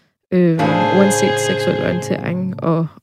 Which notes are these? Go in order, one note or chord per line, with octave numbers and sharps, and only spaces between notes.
A2 C#3 D4 G#4 C5